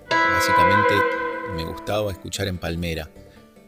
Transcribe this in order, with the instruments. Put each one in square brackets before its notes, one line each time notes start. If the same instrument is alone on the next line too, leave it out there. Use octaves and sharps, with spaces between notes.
[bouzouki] E4 [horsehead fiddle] B4 C5